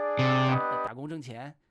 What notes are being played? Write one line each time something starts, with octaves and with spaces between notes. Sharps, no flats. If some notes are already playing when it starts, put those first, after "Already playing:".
Already playing: D4 G#4 D5
C3
B3 D4 G4 B4 D#5